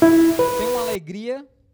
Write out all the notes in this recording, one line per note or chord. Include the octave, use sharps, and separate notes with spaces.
E4
B4